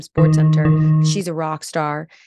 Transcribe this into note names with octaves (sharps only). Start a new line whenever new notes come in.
D#3
D#3